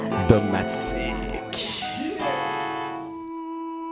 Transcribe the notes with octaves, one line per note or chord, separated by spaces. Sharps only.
F4 G4 A4 F#5 A5
F#1
D#4 F#5
A#2 C#3 G3 F#4 G#4 A4 B5